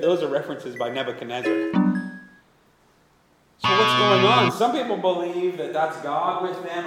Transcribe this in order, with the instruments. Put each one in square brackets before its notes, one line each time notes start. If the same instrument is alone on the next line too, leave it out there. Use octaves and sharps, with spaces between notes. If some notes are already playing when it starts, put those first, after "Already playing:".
[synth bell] C5
B6
E4 G#4 C#5 A6 D#7
F#3 G3 B3 D4
G#6
[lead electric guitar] B2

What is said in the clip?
Those are references by Nebuchadnezzar. So, what's going on? Some people believe that that's God with them.